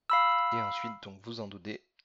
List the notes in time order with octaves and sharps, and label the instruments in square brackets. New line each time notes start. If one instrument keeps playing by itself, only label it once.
[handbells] F5 B5 E6